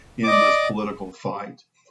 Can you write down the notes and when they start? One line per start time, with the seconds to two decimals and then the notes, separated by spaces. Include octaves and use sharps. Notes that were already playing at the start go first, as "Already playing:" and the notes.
0.24 D6
0.28 D#5
0.32 D5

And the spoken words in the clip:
in this political fight.